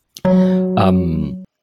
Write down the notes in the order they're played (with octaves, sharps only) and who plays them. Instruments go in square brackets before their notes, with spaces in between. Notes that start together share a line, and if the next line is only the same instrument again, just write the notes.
[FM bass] F#3